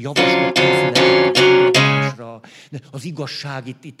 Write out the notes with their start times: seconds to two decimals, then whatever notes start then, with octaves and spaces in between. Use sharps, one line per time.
0.16 F2 D3 F#3 C#4 F4
0.56 F2 D3 F#3 C#4 F4
0.95 F2 D3 F#3 C#4 F4
1.35 F2 D3 F#3 C#4 F4
1.74 C#3 G#3 C#4